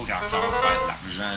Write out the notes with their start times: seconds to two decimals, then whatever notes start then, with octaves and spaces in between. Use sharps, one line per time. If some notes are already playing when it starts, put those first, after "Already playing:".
0.21 G#3
0.32 A3
0.41 A#3
0.52 B3
0.62 C4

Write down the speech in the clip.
encore faire de l'argent.